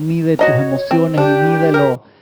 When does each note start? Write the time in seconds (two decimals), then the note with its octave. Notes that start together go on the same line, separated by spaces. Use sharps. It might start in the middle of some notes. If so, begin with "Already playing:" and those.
0.39 F#4 C#5 D#5 A#5
0.91 C4
1.17 D4 G4
1.74 A#4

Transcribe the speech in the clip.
mide tus emociones y mide lo,